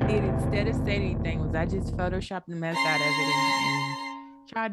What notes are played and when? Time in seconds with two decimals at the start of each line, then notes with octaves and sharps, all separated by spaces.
0.01 F1 D#2 A2 C3
2.73 C#4 A#5 C6 C7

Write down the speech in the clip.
did instead of saying anything was I just photoshopped the mess out of it and and tried